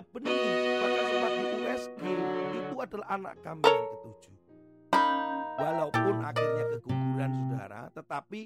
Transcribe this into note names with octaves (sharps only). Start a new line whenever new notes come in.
B3 F#4 D#5
D3 F#3
A4 A#4 C#5
A#3 C#4 D#4 B5 G6
E5 G5 A#5
A#2 E4 G4 A4
A#4 D5 D#5
C3